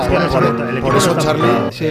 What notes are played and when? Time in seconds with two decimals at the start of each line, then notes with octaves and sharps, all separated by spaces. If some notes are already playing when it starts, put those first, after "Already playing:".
Already playing: F#2 D#3 F#3 B3
0.16 D6
0.41 A#2 F#3 A#3 D#6
0.90 C3 D#3 F#3 A#3 C#6
1.40 B2 G3 A#3 C#4 D6